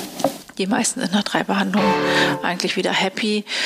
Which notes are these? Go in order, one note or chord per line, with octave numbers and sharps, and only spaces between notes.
D3 F#3 A4 C5 A5